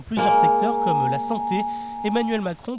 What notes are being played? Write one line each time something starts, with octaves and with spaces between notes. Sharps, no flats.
G#3 A#3 G#5 A#5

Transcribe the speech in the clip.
plusieurs secteurs comme la santé. Emmanuel Macron